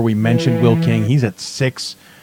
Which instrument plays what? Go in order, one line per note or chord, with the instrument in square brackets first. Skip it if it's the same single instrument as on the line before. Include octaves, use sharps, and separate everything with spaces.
[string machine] E3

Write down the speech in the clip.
We mentioned Will King; he's at six